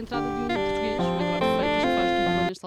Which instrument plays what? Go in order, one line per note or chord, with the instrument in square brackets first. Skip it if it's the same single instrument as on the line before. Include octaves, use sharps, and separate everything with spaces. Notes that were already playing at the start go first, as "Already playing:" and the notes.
[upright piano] D3 [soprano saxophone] G4
[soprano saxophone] F4
[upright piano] G3 [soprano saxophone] D4
[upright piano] F3 [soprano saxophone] C4
[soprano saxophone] D4
[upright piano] A3 [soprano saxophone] C4
[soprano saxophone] D4
[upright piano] C4 [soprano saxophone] F4
[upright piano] F3